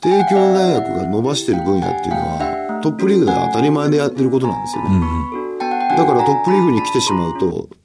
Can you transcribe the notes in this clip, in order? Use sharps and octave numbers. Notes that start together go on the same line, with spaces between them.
G#5
G5
F#5
F5
C4 D5 E5
E5 F#5
E4 G4
E5 F#5
C4
E4 G4
A3 F5 G5
D4 G4 F#5 G#5
A3 F5 G5
D4 G4 E5 F#5
A3
C#4 F#4 A4
A3 F#5 G#5
C#4 F#4 A4
B3
D4 F4 G#4
B3 G#5 A#5
D4 F4 G#4 A5 B5
B3 B5 C#6
D4 F#4 A4
B3 G5 A5
F#5
G5
D4 F#4 A4 F#5 G#5
D4 G#5 A#5
F4 G#4 A5 B5
D4 A5 B5
F4 G#4 A#5 C6
C#4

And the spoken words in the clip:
帝京大学が伸ばしてる分野っていうのは、トップリーグでは当たり前でやってることなんですよね。だからトップリーグに来てしまうと、